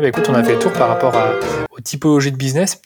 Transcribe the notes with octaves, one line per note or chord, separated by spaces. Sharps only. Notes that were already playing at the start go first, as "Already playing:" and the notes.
A#3 G#4
G4 A#4 C#5
G4
F3
F4 G4 B4
D2 D#3